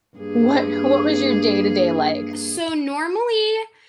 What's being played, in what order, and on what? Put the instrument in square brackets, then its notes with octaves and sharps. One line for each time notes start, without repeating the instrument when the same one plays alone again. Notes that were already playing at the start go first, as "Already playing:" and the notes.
[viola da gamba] G2 A#3 G#4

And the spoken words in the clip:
what what was your day to day like? So normally